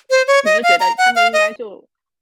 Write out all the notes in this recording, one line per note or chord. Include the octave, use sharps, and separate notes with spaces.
C5
C#5
D#5
F5
A#5
F#5
F5
D#5